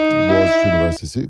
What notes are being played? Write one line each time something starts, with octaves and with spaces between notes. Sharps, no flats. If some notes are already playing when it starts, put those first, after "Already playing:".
Already playing: D#4
E4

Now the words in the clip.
Boğaziçi Üniversitesi